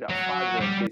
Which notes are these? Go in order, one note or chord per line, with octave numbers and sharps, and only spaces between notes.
F#3
G3